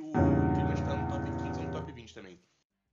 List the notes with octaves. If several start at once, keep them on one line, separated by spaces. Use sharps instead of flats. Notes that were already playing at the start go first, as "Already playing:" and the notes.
E2 G2 A#2 C#3 C#4 D#4